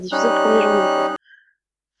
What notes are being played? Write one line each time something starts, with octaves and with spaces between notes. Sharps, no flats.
G3 C#4 D#4 F#6